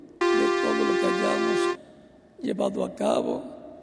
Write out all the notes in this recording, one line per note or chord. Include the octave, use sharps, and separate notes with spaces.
F4 G4